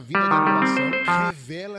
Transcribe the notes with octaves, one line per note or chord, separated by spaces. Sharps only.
G3
D#3
G3
C4
C5
C5
F3